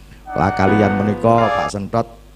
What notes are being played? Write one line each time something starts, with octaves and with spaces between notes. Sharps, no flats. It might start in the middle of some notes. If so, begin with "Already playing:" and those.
D4 D#4 F#5
F3 B3
G#4 A4 D5 F5